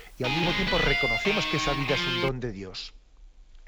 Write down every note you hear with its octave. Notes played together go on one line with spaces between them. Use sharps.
D#4 G#5
D#2 G#3
B1 B4
F5
D#3
F3